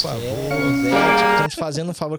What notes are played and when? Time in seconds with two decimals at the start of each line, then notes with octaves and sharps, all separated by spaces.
0.51 C#4 F5 C#7
0.92 G3 A#3 G#4 D5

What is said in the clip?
Por férias. Favor. É, tipo, estão te fazendo um favor.